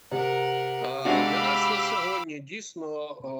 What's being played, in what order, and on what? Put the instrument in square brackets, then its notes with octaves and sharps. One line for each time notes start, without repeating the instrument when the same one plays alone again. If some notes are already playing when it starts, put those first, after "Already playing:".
[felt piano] C3 [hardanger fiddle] A#4 F#5
[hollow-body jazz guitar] G#3 D4 F#4 [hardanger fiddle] F5 G5 [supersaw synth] B5 D6 E6